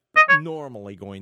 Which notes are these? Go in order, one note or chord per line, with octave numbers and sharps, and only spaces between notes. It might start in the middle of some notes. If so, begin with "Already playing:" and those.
D#5
C#5